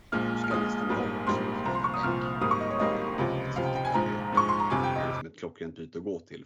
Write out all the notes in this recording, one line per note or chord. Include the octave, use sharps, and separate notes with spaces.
A#1 A#2 G#3 F6
F6
A#1 A#2 G#3 D#6
A#1 G#2 G3 A#3
A#1 G#2 G3 A#3 C6
C2 A#2 F3 A#5
C6
C#6
D#6
C2 A#2 F3 F6
G#1 G#2 G3 A#3 D#6
C#6
D#5
C#5
G#1 G#2 G3 A#3 D#5
C#2 C3 F3
C#2 C3 F3 F5
G5
G5
G#5
A#1 G#2 F3 G#3 A#5
A#1 G#2 F3 G#3 C#6
C6
A#5
G1 F2 C3 G#5
G5
D#5